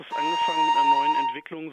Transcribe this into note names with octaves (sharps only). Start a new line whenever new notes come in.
A#5